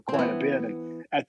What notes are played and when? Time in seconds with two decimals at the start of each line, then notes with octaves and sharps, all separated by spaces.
0.09 C4
0.14 E3
0.19 B3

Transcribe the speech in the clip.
quite a bit, and at